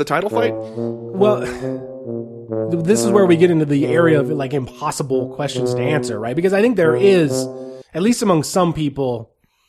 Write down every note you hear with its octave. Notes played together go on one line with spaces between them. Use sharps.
A2
A#2
B2
C3
A#2
A2
A#2
B2
C3
B2
B2
C3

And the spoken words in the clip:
a title fight? Well, this is where we get into the area of like impossible questions to answer, right? Because I think there is, at least among some people,